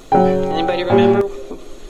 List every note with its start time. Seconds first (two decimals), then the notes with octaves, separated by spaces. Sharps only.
0.12 C#3 F#3 G5
0.90 A#2 G3